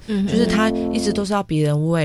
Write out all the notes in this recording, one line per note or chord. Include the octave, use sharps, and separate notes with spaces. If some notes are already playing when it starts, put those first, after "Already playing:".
F2 A3